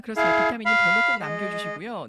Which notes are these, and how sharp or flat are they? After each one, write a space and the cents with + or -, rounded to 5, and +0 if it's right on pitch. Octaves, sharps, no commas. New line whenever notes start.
E4 +0 G#4 +35 F5 +0
F5 +0 B5 +0
G#3 +0 D#5 -20